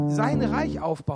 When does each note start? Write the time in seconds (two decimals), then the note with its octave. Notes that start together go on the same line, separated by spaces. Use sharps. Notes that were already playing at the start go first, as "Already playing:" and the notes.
Already playing: D3
0.32 D2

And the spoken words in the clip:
seinen Reichaufbau